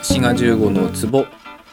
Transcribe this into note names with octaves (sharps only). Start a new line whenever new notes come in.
F#2 C#3 C#4
B3
A#3
A#3
G#3
A#3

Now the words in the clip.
滋賀15の壺。